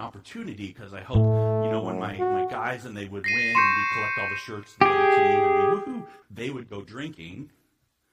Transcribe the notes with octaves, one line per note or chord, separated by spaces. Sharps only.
A2 A3
F#2
F#4
A#6 C7 D#7
C6 C#6 G6 C7 C#7 E7
G4 G#4